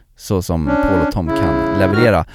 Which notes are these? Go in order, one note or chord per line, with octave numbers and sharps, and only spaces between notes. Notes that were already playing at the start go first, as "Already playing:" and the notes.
C#4 D4
C#3 E4
G#2 D#3 F#4 F6